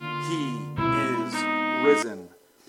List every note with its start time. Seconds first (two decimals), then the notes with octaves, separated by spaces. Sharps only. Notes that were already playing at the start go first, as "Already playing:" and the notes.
Already playing: D3 A#3 C#4 F4
0.77 B2 G#3 C4 E4
1.33 D#4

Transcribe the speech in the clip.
He is risen.